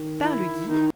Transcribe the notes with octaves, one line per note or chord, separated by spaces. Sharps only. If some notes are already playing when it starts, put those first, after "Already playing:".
Already playing: D#3
E4
D#3 D#4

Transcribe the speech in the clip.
par le guide